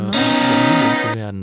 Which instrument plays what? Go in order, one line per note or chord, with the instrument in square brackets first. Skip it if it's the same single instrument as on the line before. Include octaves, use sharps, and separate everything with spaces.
[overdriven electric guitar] B3 C#4 [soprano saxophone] D#4